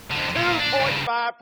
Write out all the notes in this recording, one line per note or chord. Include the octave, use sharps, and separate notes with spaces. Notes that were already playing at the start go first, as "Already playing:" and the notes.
F2 D3
A#2
D4
G2 C#3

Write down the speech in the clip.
2.5%.